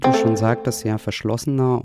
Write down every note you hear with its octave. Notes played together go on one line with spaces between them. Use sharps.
C4
A3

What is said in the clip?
du schon sagtest, ja verschlossener